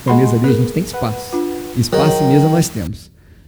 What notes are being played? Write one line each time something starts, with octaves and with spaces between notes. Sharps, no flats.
G#3 F#4 F#5 B5 C6
B3 G#4 A#4
B4 F#5
D4 F4
D#3 F#3 G#4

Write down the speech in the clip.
põe mesa ali, a gente tem espaço. Espaço e mesa nós temos.